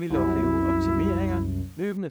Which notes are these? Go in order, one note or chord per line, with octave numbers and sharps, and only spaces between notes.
C2 F#2 E4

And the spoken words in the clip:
vil opleve optimeringer, løbende